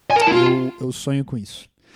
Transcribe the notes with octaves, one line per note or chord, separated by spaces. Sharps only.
G#5
A#4
A5
E4
F4